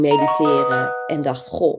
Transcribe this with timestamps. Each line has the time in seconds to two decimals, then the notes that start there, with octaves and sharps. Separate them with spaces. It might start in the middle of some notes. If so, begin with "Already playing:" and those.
0.11 A#5
0.19 D#5 F#5
0.28 C#6
0.45 B4 D#6
0.58 D#6
0.71 F#5 F#6